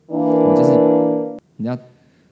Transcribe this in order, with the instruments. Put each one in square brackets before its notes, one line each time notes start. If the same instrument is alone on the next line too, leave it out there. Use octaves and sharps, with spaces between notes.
[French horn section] E3 A#3 D4